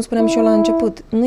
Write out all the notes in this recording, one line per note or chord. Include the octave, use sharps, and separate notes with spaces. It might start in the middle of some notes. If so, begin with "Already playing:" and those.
E4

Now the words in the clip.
spuneam și eu la început, nu